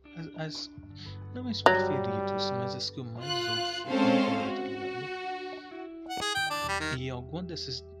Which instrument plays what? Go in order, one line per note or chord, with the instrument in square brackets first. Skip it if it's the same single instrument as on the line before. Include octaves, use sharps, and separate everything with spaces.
[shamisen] F#3 [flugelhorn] G3
[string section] F4 F#6
G#3 C4 C#4 A4 C5 F5
F#4
[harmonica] F#5
G#4
G5
D4
G3
D#3